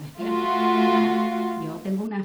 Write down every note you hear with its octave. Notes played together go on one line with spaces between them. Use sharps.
A3 F4 F#4